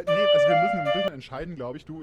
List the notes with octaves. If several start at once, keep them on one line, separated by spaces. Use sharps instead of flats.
D5
F5
D5